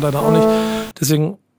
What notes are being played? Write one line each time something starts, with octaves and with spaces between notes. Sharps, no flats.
E3 A3